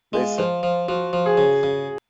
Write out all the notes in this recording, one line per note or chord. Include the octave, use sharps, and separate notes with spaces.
G#3 F4
F3
F3
F3 F#4
F3
G#4
C#3
C#3